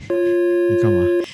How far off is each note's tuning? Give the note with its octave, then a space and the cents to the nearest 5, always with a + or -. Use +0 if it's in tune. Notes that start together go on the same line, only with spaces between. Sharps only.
F4 +0 C#5 -15